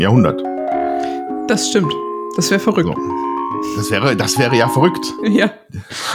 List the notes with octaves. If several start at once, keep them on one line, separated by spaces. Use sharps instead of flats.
C#4 F#4 C#5
F#5
D#5
F5
C#4 F4 G#4 F#5
C4 D#4 G#4
A#3 F4 G#4 C6
C4 F4 G#4
C#4 F4 G#4 C6
A#5
C6
C#6
C4 D#4 G#4 C#6
C#4 F#4
G#5
A#5
C4 D#4 F#4 C6
C4 D#4 G#4